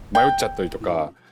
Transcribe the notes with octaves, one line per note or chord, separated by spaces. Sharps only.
G5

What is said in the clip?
迷っちゃったりとか、